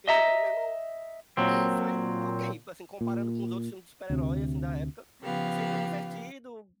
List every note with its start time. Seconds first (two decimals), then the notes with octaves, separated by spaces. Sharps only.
0.08 D#5 E5 A#5
1.37 A#2 F#3 C4
3.01 A#2
4.10 D2 C3
5.23 C#3 F3 B3 G4 F5